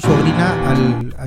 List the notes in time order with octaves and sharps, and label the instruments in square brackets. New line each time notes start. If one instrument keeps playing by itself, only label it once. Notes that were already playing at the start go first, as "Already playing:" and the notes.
[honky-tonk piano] A#1 D#2 E3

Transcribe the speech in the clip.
sobrina al,